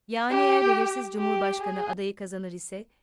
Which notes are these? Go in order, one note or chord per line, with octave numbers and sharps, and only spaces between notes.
G4
G4
G#4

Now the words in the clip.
Yani eğer belirsiz Cumhurbaşkanı adayı kazanır ise